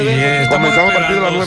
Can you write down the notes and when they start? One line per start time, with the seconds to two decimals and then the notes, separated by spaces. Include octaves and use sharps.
0.17 F5